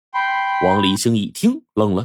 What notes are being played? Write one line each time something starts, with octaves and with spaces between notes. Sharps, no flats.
G5 B5 C6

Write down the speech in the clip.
王立清一听，愣了。